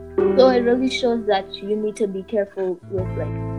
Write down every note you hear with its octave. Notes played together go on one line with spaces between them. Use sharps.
G3 F#4